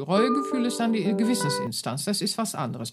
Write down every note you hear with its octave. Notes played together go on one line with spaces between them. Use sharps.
D4 A4
G4
D4
B4
G3
G3
B4
B4